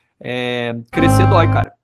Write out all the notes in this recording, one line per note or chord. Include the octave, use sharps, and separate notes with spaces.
G#1 C4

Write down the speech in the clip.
É, crescer dói, cara.